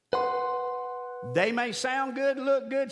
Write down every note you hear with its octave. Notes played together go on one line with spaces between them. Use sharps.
B4 F#5 C6